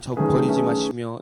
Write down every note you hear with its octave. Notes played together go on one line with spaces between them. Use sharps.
D#3 A3 C#4 G#4 B4
D#3 A3 C#4 G#4 B4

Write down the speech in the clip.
버리지 마시며